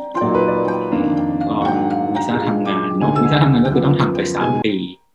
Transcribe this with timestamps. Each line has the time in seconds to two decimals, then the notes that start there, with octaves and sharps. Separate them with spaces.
0.21 A#2 F#3 A#3 D#4 D5
0.34 B4
0.48 D5
0.92 F2 D#3 A#3 D4
1.61 G#2 F#3 A#3 D4 F#5
2.31 A#2 G#3 D4
3.01 D2 D3 G#3 D#4 G#5
3.25 G#5
3.71 F#2 F3 B3
4.41 B2 G#3 D#4 G#5